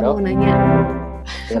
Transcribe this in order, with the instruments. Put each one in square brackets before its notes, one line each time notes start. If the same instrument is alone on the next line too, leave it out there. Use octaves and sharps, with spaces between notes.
[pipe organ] E2 C3 G3 C4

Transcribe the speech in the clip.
mau nanya. Ya